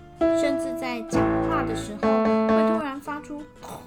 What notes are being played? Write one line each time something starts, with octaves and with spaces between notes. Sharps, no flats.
E4
A1 A2 E3
A3
A3
A3